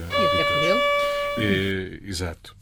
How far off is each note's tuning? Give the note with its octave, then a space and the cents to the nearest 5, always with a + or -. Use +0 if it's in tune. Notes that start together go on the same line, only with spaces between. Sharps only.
D5 -35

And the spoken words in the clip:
e auditores. Até por ele. É, exato.